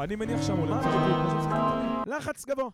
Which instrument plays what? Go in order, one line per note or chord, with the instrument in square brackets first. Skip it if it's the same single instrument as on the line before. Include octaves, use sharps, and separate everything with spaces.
[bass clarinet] G#2 [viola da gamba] D3 C#4
[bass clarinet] D#3 [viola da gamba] G#3 B3 E4 [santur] D#4 C5 G5
[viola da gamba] A#3 C4 [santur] G#4 C5 E5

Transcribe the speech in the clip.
אני מניח שאמרו להם, תשחקו להם? כמו שהם משחקים תמיד. לחץ גבוה.